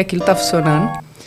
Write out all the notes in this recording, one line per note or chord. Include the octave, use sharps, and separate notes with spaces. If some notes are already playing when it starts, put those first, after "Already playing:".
C#4 D#4 B4 D5 E5 F5
G5 A5 C#6 G#6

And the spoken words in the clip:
aquilo está funcionando.